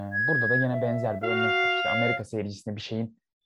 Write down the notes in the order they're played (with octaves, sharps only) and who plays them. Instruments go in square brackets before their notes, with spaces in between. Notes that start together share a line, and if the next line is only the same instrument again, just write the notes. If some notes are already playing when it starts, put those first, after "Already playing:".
[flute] G#6
E5
[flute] F#4 [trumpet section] F5
[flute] C#5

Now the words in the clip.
burada da yine benzer bir örnek var. İşte Amerika seyircisine bir şeyin